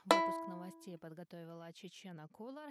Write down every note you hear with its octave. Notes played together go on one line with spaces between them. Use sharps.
E4